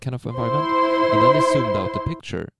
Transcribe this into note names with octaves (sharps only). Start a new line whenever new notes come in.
E4 C5 C6